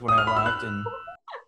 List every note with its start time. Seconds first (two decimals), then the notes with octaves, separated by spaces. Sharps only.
0.08 D#6
0.18 F6
0.27 B5
0.37 E6
0.46 F#6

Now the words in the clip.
when I arrived in